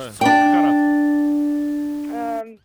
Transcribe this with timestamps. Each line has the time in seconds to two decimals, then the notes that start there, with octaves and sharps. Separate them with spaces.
0.21 D4 G5